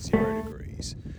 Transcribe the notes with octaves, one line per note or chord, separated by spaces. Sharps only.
A3